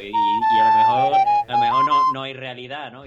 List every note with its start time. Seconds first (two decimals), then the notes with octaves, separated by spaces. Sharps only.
0.14 A#5
0.41 A5
0.92 G#5
0.97 G5
1.12 G5
1.25 G#5
1.53 G#5
1.72 C6
1.90 C6